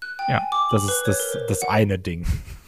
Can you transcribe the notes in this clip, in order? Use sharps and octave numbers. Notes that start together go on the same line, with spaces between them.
F#6
G5
G#5
D6
F#7
B4
C#5
A#4
C5
F#5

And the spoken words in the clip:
Ja. Das ist das, das eine Ding.